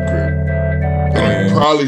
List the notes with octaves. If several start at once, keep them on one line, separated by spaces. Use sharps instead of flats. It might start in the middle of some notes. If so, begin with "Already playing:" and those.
Already playing: E2 D3 F#3 C5 E5
C5 E5
D5 F#5
A2 E3 G3 C5 E5